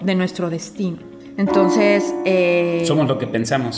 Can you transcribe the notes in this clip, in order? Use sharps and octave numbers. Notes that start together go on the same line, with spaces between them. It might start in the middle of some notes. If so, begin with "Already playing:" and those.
D4 D#4 F4 F#4 A#5 B5